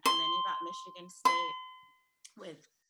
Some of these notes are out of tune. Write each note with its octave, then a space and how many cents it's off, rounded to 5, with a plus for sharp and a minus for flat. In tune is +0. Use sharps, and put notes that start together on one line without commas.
C6 -5
C6 -40